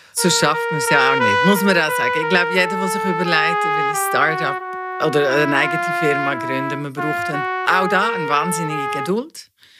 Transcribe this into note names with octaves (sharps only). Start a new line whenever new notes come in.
A#4
A#4
A#4
B4
A#4
B4
A#4
A4
G#4
G4
F#4
F#4
E4
F4
E4
F4
F#4
G#4
A#4
A4
G#4